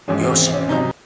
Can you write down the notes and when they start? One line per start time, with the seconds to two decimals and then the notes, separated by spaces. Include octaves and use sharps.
0.08 G#1 G#2 E3 G#3 C#4
0.23 C4
0.38 C4
0.54 C#4
0.69 C3 F#3 D#4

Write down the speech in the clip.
両親の